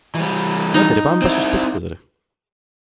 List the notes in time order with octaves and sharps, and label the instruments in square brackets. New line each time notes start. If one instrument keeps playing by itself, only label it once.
[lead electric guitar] E3 G3
[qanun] D#4
[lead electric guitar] C4 E4